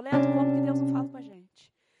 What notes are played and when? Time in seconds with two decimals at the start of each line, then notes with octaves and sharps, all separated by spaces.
0.12 C3 C#4 D4